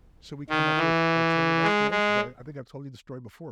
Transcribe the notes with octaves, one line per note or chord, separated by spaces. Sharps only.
D#3
E3
G#3
G#3